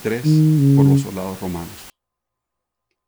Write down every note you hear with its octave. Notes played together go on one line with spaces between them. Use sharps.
D#3
C#3